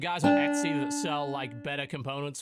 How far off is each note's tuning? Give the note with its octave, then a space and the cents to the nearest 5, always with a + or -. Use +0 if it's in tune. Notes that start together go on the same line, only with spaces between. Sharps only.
D4 -25 G5 +25